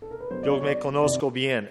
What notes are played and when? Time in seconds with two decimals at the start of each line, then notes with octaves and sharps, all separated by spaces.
0.02 A4
0.11 A#4
0.20 B4
0.30 D3 F#3 B3 C5
0.43 D5
0.49 C#5
0.61 C#5
0.67 D5
1.03 C3 D#3 D5